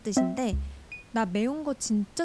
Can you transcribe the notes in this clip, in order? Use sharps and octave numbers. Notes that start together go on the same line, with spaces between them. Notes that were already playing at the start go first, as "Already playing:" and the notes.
C4 E5
C#2
D#7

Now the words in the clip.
뜻인데, 나 매운 거 진짜